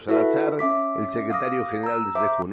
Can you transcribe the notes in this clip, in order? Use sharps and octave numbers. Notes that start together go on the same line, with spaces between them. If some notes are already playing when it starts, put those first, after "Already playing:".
E4 F#4 A4 B4 E5
C#4 E5 D6 B6
F5 D6 D#6 A#6
A#5 E6
C5 E5 A#5 D6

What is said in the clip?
Salazar, el secretario general de SEJUN.